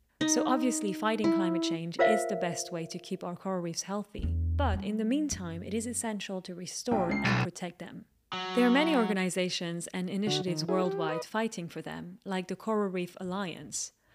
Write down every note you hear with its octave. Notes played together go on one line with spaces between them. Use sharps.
D#4
E4
F4 A#4 C5 C#5 E5 F5
E2 D4
G3
F#2
A#1 G5
C#2 C7
B1
F#3
D3 F#4
D#3
E4 G#4
G4
B4 D#5